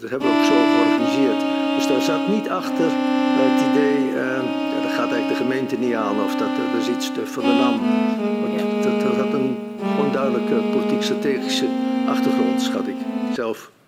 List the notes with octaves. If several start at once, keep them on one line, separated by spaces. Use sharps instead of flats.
D4 E4
C#4 D#4
C4 D4
C#4 D#4
C4 D4
B3 C#4
A3 B3
G#3 A#3
G3 A3
G#3 A#3
A#3 C4
A3 B3